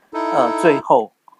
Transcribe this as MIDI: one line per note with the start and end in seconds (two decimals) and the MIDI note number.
0.14 0.79 63
0.14 0.79 64
0.14 0.79 69